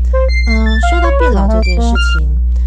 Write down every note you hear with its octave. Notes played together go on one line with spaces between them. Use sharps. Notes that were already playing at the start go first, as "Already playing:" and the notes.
C5
C7
C7
A6
F5
C#5
B4
G3
A3
D7
A#3
F6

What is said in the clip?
嗯、说到变老这件事情，